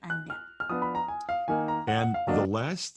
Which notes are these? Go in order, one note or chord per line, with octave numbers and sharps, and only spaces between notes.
F#6
F6
F6
F3 B3 D4 D#6
B5
A#5
G#5
F5
D#3 A#3 D#4 G#5
A#5
F#5
F#5
F5
D3 F#3 A#3 D4 D#5